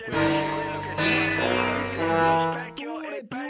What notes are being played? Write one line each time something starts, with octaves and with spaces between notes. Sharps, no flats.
G1 G#2 D3 A#4
D#2 B3 D4
B1 A#3
E3